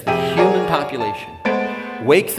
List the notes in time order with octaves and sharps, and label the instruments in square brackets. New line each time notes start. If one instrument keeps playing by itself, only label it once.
[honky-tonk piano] F2 C3 G#4 E5 G5 D#7
F#4 G#4 A#4 C#5 D5 G#5
A5
G#3 A3 B3 C5 A6 D7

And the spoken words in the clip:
the human population, wakes